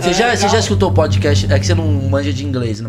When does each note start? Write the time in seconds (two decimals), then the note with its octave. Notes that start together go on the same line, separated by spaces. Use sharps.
0.23 F#1 G2